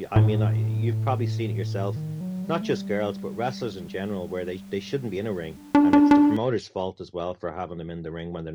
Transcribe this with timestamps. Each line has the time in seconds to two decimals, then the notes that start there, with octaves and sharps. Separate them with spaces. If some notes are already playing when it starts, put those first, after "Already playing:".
0.16 A2
1.96 D#3
2.21 F#3
2.44 G3
2.61 A3
2.68 G3
5.57 D4
5.75 D4
5.93 D4
6.11 D4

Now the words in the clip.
I mean, you've probably seen it yourself, not just girls but wrestlers in general, where they they shouldn't be in a ring, and it's the promoter's fault as well for having them in the ring when they're